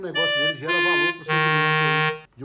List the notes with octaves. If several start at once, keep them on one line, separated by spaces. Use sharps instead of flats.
D5
F4
D#3